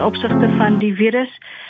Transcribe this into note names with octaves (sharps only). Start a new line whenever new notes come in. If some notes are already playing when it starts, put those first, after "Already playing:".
Already playing: F#2
C#3 F3 A3 C4